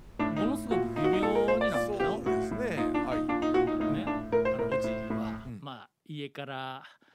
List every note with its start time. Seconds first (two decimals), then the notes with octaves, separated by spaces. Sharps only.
0.19 A2 D4
0.36 D#4
0.45 A2
0.71 A#2 F#4
0.96 A#2 D#4
1.04 F#4
1.13 D#4
1.22 A#2 A4
1.35 A#4
1.48 A#2 C5
1.61 D5
1.74 A#2 D5
2.00 A#2 G4
2.26 A2 F#4
2.51 A2
2.77 A#2 D#4
2.94 D4
3.04 A#2
3.12 D#4
3.28 A#2 D4
3.42 D#4
3.54 A#2 F#4
3.67 D#4
3.80 A2 D#4
4.07 A2 D4
4.32 A2 A#4
4.45 C5
4.58 A2 A#4
4.72 C5
4.84 A2
5.10 A2